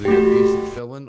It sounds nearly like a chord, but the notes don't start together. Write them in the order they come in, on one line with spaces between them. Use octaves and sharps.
G4 A3 F#4